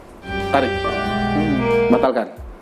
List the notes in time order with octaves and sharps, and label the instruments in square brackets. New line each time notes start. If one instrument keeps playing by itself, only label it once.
[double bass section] F#2 G3 [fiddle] G4 G5
[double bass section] B1 G#3 [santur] D5 E5 F#5
[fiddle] A#3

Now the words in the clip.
tarik, batalkan.